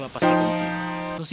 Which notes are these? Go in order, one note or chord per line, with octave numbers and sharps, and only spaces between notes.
F3 D#4 C5 G5